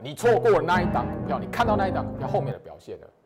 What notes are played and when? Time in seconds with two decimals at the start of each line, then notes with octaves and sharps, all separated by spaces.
0.20 B2
0.71 F1 A#1 D#3 G3 G#3
1.19 B2 F#3
1.59 G#1 D#2 C4
2.14 A#2 C#3 G3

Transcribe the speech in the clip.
你错过了那一档股票，你看到那一档股票后面的表现了，